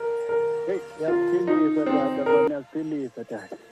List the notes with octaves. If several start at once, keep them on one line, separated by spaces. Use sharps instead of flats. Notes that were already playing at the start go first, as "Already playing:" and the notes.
Already playing: A#4
A#4
F4
D#4
C4
A#4